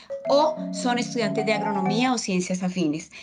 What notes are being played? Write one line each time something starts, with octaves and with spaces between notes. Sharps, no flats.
C#5
E3 B3 E5
D#5
F#3 A3 C#4
D#3 A3 C#4
D#3 G#3 C#4 E5
F#5
E3 A3 C#4 G#5
A5
G#5
E3 B3 F#5